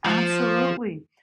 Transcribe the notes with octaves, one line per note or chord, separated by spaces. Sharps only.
F3